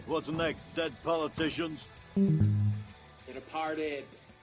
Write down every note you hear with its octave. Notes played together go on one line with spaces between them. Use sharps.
G3
D#3
G#2